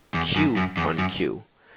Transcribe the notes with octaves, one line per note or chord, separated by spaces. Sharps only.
E2
F#2
F#2
E2
F#2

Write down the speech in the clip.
Q-on-Q,